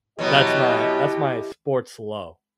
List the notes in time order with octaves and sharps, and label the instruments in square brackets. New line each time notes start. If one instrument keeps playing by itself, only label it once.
[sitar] B2 F#3 B3 [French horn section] E4 G4 [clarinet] D#5